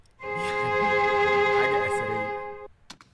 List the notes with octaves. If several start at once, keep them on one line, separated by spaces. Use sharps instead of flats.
G#4 C5